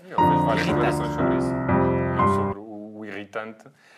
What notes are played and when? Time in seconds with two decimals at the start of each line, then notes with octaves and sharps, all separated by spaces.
0.18 F2 D3 F3 A#5
0.68 D2 D3 F3
1.18 C2 C3 F3
1.69 F2 C3 G3
2.18 G2 G3 C6